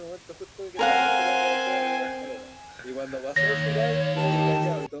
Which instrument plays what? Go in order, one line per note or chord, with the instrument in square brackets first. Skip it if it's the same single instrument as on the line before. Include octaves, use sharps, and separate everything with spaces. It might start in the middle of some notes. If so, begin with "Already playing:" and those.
[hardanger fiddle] C4 G#5 [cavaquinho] A#4 F5 F#5
[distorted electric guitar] D#2 [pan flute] C#5 [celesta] A#6
[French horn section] D#3 G4 [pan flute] A5